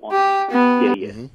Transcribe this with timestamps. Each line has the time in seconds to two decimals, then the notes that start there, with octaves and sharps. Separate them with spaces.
0.12 G4
0.51 B3